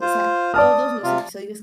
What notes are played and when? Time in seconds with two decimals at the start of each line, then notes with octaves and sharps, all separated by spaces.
0.01 F4 C5
0.54 D5 A5 D#6 F6
1.03 C3 F4